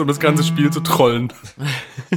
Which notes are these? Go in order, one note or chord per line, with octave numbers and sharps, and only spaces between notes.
E3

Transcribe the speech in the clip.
um das ganze Spiel zu trollen.